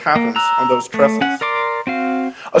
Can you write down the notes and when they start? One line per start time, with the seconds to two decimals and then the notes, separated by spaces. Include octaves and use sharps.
0.16 A#3
0.36 A#5 E6 F#6
0.94 A3
1.21 C#4 F#5
1.41 A#4 D5 C6 D6
1.87 C4 F#4 F5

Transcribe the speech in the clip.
happens on those trestles. A